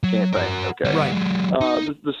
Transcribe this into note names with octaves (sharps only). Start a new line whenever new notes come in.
F#3
F#4 A#4
G3 B3
F#3 G#3
D#4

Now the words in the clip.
campaign. Okay, Right. Uh, the, the